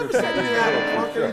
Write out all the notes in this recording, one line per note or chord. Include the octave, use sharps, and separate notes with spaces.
E4 D#5 A#5
G#2 D3 D#3 D5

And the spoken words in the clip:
never said he didn't have a clunker.